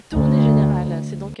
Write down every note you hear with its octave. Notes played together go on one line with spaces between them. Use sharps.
D2